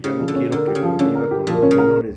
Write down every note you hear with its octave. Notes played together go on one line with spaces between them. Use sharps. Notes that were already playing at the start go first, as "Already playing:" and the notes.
C#3 G4
F3
D3
C#4
D3 A#4
G4
C#3
F3
D3 C#4
A#4
G4
A#2 F3
C#4
C#3
A#4